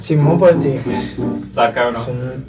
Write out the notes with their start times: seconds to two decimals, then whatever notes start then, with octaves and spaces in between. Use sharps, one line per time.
0.22 E2 C#3 F3 G#3
0.54 E2 C#3 F3 G#3
0.86 B2 G3 A#3 D4
1.18 B2 G3 A#3 D4